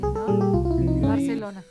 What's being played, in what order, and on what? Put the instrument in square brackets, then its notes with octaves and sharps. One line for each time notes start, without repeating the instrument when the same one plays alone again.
[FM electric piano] C2 G#4
A4
A#2 G3 G#4
G4
C2 F4
F4
E4
C3 F3
D#4
G2 C#4